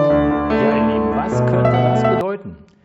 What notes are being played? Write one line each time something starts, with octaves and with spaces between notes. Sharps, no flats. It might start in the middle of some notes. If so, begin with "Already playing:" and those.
Already playing: D3 E3 D5
D2
D2
A3
A3
A3
A3
B2
B2
E5
B2 F#5
A3
E5